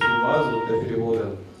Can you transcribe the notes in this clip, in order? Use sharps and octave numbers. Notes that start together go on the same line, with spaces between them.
A#4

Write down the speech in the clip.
всю базу для перевода